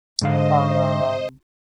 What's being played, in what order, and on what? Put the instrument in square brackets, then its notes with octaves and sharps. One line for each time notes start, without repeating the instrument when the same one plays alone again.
[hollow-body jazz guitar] G#2 D3 F5 [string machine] C5 D#5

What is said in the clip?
Um,